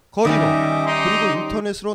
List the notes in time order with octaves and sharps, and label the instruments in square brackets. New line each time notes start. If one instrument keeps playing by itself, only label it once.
[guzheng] D#3 G3 C#4 [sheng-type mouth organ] D#5 E5 D6
[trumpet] D#4 [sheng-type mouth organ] C6 D6